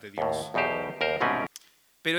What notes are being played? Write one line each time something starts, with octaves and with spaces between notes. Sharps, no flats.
D#2 A2
B1 E2 B2 D#4 G4 C5
D#2 A#4 C5
C2 G#2 B2 C4 C#4 B4